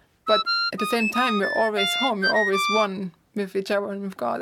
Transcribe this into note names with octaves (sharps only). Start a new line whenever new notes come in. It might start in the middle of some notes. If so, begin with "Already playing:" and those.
E6
F6
D#6
E7
D#6
A6
F5
G6
A#6
D6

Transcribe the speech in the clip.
But at the same time, we're always home. We're always one with each other and with God.